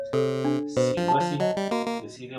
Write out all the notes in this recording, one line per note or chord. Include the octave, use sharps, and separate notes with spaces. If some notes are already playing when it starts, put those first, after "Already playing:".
Already playing: C#5
C3 A4
D4
B2 C5
F3
A5
F3
F#3 D#5
G3
A#3 F#4
A#3